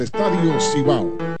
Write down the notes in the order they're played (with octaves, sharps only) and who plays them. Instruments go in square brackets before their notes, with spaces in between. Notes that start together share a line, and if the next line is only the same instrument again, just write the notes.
[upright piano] A3 [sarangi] A4
[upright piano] G3
E3
[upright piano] G3 [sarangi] A4
[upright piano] F3
E3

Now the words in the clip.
Estadio Cibao.